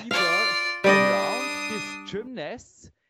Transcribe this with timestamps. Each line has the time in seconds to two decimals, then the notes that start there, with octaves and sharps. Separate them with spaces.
0.11 F4 D5 F5
0.84 G3 D4 D5 D#5 D#6